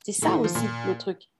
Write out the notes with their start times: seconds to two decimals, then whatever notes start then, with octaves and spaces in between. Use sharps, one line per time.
0.22 A2
0.33 D#3
0.44 F3
0.55 A#2